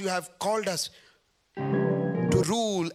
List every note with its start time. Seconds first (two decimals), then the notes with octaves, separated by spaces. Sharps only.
1.57 C#3 G#3 G4
1.72 F3 G3 A3 D4 B4 G#6
2.15 B2 F3 G#4 A#4
2.29 C3 D#3 F3 A#3 D4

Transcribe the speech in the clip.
you have called us to rule